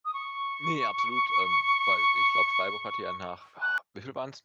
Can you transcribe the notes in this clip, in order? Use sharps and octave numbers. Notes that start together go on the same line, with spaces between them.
D#6
C#6
F#6